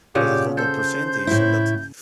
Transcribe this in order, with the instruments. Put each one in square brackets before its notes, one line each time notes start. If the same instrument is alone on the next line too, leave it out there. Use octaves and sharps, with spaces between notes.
[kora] A#2 C#3 F#5 [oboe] G4
[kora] A4 [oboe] C5 [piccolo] G6
[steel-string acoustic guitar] A2 E4